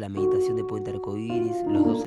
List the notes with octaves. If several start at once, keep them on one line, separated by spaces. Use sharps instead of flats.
F#4
F4
D#4
D4
A#3